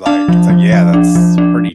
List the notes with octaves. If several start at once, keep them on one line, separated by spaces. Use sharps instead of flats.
D4 F5 A5
F3
F3
F3
D4
F3
D4